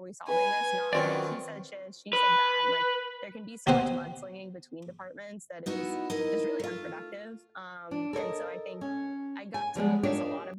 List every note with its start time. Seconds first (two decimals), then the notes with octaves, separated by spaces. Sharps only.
0.28 G#3 B4 G#5 E6
0.93 D#3 F#3 C4 C#4 F4 D5
2.13 B4
3.67 D#2 B2 C4 C5 F#5 G#5
5.66 B3 D#4 E4 F#4
6.10 D#4 E4 A#4 D#5
6.60 A3 F4
7.91 D4
8.13 A4 A#4 C#5 D#5
8.81 C#4
9.54 G#5
9.75 F3 G3 G#3 B3
10.03 D4 D#4 F4 G4 A#4 C#5